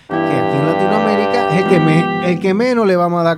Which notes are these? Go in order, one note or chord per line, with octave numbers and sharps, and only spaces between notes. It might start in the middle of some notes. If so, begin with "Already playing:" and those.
E2 G2 E4 G4
G#2 F3 B3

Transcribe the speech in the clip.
Que aquí en Latinoamérica es el que, me, el que menos le vamos a dar